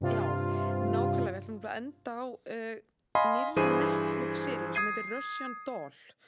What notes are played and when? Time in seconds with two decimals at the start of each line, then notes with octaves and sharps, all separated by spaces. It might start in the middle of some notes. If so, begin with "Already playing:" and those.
0.01 G2 C3 F4
3.15 D#5 F5 G#5 B5 C6
3.56 G2 E3 G#4 C5 G#5 D#7
4.75 D#6 G#6 C7 D#7